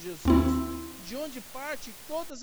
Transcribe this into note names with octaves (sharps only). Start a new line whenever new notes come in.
D#2 C4 E4